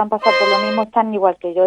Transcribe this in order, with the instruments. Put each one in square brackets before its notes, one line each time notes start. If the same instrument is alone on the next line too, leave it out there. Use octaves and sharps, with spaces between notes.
[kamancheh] C5 D#5 [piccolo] C6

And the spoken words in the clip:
han pasado por lo mismo están igual que yo.